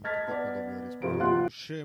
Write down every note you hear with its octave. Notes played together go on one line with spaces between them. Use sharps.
D#5 A5 F6 G#6 A6 B6
B3 D5
G2 C3 F3 C5 D7
D#2 F4 F5 F#5 C6 F#6